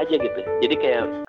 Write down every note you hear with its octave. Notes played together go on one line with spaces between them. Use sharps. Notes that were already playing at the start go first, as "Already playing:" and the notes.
Already playing: B4
D5
A4
A4
D4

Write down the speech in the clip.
aja gitu. Jadi kayak